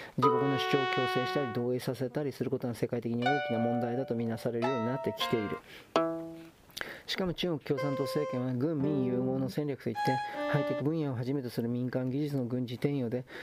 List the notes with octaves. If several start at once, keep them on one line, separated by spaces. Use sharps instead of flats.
F#4 A4 B5 D#6
D5 F#5
E5 A5 A#5
A#3 C5
E3
C5
F2 G3 G4
G#5
D4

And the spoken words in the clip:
自国の主張を強制したり同意させたりすることが世界的に大きな問題だとみなされるようになってきている。しかも中国共産党政権は軍民融合の戦略といって、ハイテク分野をはじめとする民間技術の軍事転用で、